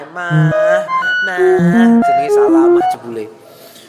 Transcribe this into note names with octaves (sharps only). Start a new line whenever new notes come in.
D#3
D#5
C6
F#6
F#4
F3
A#3
F5
G#4
E4
F4
F#5